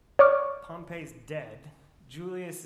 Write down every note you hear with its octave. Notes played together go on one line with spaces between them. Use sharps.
C#5 D5 C#6 D6 F6